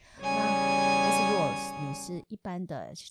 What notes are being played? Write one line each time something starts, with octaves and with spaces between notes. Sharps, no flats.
E2 C#3 G3 C#5 G#5 D#6